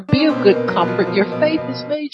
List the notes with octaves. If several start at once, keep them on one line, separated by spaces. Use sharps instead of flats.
D4
C#4
B2 C4
B3
A#3
B2
F#3
B2
F3
B2 F3
B2
B2